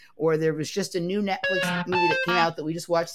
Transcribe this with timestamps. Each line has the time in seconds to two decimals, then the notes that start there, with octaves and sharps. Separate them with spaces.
1.44 C#5
1.63 F3
1.92 B1 A5
2.11 C5
2.28 A#3